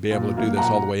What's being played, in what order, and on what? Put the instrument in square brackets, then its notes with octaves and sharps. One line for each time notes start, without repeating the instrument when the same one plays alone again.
[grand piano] A#2
F#3 A#3
[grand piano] A#2 [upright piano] F#5 A#5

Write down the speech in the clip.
be able to do this all the way